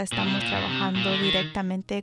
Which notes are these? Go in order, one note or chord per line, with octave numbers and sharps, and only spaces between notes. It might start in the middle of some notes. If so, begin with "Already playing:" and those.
A#2
C3
A#2
G2
C3
A#2
D3
D#3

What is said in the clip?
estamos trabajando directamente